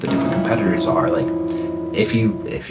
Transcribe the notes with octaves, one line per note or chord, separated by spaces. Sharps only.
F2 G#2 E3 C#4 D#4 E4